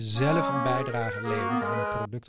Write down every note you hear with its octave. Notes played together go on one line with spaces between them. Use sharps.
A#3 C#4
G#3
F#3
A#3
F#4
G#4
A#4
B4
A#4
A#3 G#4
F#4
B3
G#3 A#4
B4
A#4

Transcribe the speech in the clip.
zelf een bijdrage levert aan een product